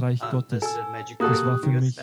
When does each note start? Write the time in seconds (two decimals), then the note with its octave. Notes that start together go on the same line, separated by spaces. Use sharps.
0.23 E6
0.62 A4 G#5 E6
1.20 A#3 F#4 G4 A4 D#6 F#6
1.63 D#3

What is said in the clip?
Reich Gottes. Das war für mich